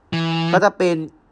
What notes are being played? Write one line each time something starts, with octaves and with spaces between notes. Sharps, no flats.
E3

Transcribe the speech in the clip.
ก็จะเป็น